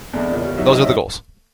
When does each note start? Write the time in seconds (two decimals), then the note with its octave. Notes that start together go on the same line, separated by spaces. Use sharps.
0.13 E2 D3 G#3 D4 D5
0.31 A#2 C#3
0.45 C#4 G4
0.57 F#3 D#4 E5
0.69 D#3 F3 C#5
0.82 D#5 E5